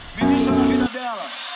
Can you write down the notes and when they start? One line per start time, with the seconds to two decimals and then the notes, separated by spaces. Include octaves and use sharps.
0.21 F#2 B3
0.40 A4
0.49 F#2
0.58 B3